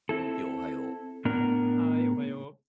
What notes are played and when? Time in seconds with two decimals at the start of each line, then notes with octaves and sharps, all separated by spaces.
0.09 C4 E4 A4
1.25 A2 B3 D4 A#4